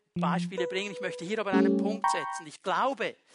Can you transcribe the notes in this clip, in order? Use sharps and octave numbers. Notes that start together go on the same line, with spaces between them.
F3
B4
G3 A3 C#4 G4
G5 A#5 B5 C#6 G6